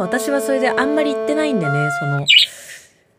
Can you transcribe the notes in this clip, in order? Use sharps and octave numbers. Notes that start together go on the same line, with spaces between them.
A3
F5